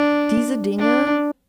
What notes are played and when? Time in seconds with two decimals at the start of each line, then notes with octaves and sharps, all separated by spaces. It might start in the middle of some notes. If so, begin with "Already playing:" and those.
Already playing: D4
0.79 D4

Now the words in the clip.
diese Dinge